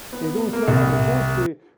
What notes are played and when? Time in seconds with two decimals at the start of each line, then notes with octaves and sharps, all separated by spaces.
0.13 B3
0.53 A#3
0.68 C2